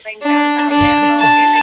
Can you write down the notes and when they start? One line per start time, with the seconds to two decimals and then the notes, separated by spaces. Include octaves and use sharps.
0.22 D4
0.70 D4
1.19 A5